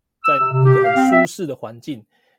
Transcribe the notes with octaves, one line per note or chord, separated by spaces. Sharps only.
E6
C3
C3
G4
F5
C4
E5